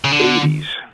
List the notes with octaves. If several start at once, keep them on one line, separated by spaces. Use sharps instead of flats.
C#3
D3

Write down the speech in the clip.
80s.